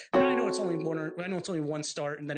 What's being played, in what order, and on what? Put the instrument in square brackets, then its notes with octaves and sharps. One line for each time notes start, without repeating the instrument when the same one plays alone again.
[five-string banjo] C4 F#4 A4 C#5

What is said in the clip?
Now I know it's only one, or, I know it's only one start, and then